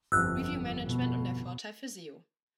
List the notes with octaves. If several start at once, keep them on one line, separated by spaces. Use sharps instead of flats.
G1 F2 E6 F#6
B2